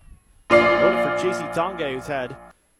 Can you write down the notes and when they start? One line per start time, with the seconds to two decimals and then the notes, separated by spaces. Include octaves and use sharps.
0.50 A#1 F4 D5 C7